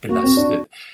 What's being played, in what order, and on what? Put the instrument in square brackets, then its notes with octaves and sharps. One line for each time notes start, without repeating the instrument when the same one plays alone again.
[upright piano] A#3 [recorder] F#4
[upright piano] C4
D4